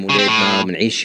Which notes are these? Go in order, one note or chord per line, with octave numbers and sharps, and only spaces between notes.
C#3
C4
A2